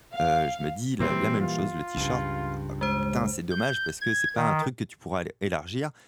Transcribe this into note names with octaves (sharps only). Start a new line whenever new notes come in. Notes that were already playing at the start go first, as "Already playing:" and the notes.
F5
A#2 E3 G3 C4
F4
C#2 G2
G#3 C5
G6
G#6
D#3